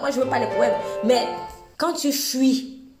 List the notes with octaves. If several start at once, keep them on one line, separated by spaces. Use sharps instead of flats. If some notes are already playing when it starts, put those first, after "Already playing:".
A2 G4 C5
F3 A3 A4 D5
D5
D3 G4 C5
F3 A3 F4 A4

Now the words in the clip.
Moi je veux pas les problèmes. Mais quand tu fuis